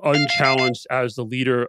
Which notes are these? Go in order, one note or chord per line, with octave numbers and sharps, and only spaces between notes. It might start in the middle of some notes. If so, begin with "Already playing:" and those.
F5
F5
F5
F5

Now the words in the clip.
unchallenged as the leader